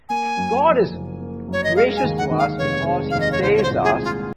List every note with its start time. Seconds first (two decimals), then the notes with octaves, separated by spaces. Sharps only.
0.09 A#3 G#5
0.37 F#2
0.65 F3
0.93 F#1
1.20 A#3
1.48 F#2 C#5
1.64 D#5
1.76 G#3 F5
1.97 G#5
2.04 D#2
2.18 F#5
2.31 D#3
2.39 F5
2.58 F1 C#5
2.86 G#3
3.11 D#2 F5
3.20 D#5
3.32 C#5
3.42 C2 C5
3.57 C#5
3.63 C5
3.70 A#2
3.84 G#4
3.98 G#3
4.04 F4